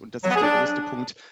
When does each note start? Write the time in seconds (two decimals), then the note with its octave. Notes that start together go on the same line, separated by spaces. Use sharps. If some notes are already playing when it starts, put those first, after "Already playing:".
0.24 F#3
0.30 B3
0.36 G#4
0.42 D4